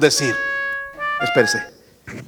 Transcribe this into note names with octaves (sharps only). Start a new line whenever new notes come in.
C#5
D5
F5
G#5